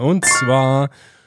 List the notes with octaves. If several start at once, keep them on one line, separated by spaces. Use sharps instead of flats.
C#6 F6 A6 C7